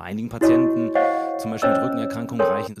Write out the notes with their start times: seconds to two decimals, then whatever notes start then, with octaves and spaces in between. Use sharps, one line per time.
0.41 E4 F#4 C#5 D#5 A5 C#6
0.95 C5 C#5 D#5 F5 F#5 C#6
1.62 C#4 C5 C#5 D#5 A#5 E6
2.39 A4 A#4 C#5 G5 A5 C6